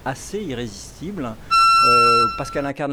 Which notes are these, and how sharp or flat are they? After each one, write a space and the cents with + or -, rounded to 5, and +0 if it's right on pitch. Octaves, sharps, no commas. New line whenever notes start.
E6 +35